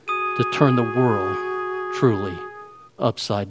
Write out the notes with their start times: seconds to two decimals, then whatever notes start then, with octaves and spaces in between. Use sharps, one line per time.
0.08 F#4 G#4 D#6 D#7